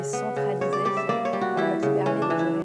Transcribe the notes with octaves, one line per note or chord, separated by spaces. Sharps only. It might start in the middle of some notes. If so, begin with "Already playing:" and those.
Already playing: C#3
B3
C#3
C#3 C#5
D5
G3 D5
E5
A#3 D5
C#5
G3
F#4
G3 E4
C#3
E3 C#4
D4
E3
E4